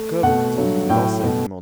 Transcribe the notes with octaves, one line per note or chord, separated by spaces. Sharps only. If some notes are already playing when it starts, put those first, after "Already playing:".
Already playing: A3
B2 A3 F#5
G2 F#3 A3
A2 F#3 A3 G5
B2 A3